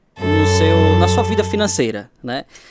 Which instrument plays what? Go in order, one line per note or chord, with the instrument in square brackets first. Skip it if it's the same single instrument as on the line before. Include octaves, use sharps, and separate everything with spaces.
[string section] F#2 [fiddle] A4